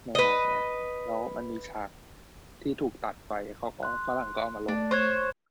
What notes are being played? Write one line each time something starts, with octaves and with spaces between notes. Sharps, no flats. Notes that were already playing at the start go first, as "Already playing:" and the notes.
B4 D#5
C6 F#6
A3 D4
C5 C#5 C#6 F#6 G#6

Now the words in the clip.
ใหม่ๆไงแล้วมันมีฉากที่ถูกตัดไปเขาก็ฝรั่งก็เอามาลง